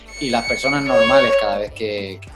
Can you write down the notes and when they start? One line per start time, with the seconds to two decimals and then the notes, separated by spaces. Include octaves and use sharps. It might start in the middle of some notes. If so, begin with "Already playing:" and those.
0.11 C#7
0.89 C#5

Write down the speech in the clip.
y las personas normales cada vez que,